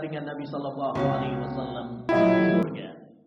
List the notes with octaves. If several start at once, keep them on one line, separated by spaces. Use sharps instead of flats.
C#2 B2 C#4 F5
A#2 F#3 A3 E4 F4 G4 D#5